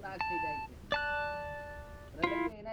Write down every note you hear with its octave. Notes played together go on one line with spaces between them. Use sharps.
A5
D5 A5 F#6
E4 F4